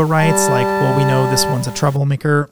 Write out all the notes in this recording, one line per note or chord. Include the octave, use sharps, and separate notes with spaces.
G3 A5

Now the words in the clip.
rights? Like, well, we know this one's a troublemaker.